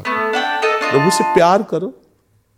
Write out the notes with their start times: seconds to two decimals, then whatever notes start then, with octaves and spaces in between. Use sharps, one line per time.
0.05 A3 B3
0.33 D4 F#5 G5
0.62 A4 A#4 D#5 A5
0.81 D4 F4 D#5